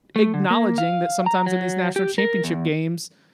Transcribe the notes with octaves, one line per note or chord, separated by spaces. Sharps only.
A3
D3
A#3
F5
A#5
F#3
G4
A#4
E2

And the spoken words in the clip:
acknowledging that sometimes in these national championship games